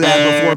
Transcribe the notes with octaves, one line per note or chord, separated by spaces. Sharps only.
D3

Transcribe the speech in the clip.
that before